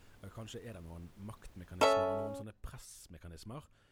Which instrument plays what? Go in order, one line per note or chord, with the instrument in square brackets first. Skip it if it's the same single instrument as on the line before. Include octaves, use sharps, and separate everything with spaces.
[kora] C#4 [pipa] A4 E5